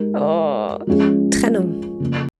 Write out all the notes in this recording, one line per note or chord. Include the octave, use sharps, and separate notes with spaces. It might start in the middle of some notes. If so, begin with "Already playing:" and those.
Already playing: G#3 D#4 G4 A#4
F3 G#3 C#4 F4 G#4
C#3 F3 A#3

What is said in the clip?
Oh. Trennung.